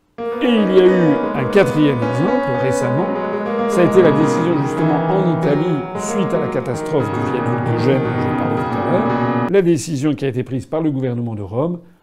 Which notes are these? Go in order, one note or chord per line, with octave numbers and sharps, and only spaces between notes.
A#3
B3
C#4
D#4
C#4
B3
A#3
G#3
A#3
B3
B3
B3
B3
C#4
B3
C#4
B3
G#3
F#3
G#3
G#3
A#3
A#3
G#3
G#3
B2
C#3
D#3
C#3
D#3
E3
F#3
F#3
G#3
A#3
F#3
D#3
C#3
B2
B2
A#2
B2
D#3
D#3
D#3
B2
C#3
C#3
D#3
C#3
A#2
B2
A#2
C#3
B2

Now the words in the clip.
Et il y a eu un quatrième exemple récemment, ça a été la décision justement en Italie, suite à la catastrophe du viaduc de Gênes dont j'ai parlé tout à l'heure, la décision qui a été prise par le gouvernement de Rome